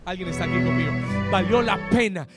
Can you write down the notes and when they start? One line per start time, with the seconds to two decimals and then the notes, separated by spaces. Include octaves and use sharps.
0.20 E2 B2 G3 B3 C#5 E5
1.03 G2 E3 G3 B4 D5
1.46 A4 C#5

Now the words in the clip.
Alguien está aquí conmigo. Valió la pena.